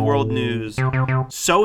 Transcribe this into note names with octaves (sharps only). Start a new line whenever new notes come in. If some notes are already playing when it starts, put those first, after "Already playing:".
Already playing: A2
C3
C3
C3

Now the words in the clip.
World News so